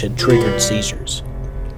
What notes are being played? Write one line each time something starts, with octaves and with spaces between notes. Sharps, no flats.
F3
B3
G3